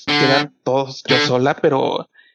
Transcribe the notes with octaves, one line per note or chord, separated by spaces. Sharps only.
D3
D3